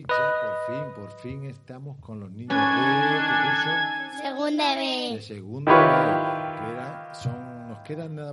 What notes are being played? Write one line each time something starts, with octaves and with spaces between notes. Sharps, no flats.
B4 D#5
D#3 C#4 D4 A4 B4 G#5 G#6
D#3 E4 F4 G4 B4 C#5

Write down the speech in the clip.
Hoy ya por fin, por fin estamos con los niños de ¿qué curso? Segundo De B. segundo B, que eran, son, nos quedan nada